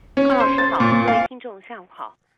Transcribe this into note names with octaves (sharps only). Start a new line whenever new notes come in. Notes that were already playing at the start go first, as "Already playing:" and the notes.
C#4
C5
A6
A#2
A#2
F5